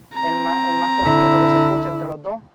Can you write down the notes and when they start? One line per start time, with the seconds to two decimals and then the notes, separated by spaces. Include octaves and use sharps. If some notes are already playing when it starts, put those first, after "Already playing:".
0.14 C4 A#5
1.02 D3 E4